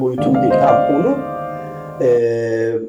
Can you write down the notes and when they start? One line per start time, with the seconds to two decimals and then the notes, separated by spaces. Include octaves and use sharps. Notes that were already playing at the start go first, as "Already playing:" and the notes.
0.17 D#2 D3 G#3 B3 D5 F5
0.34 D5 F5
0.50 C5 D#5
0.67 D5 F5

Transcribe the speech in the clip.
boyutunu değil. Tamam onu e,